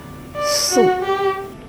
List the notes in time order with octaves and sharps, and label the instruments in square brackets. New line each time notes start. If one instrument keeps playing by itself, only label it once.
[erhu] D5
F#4
G4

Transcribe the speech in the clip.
树，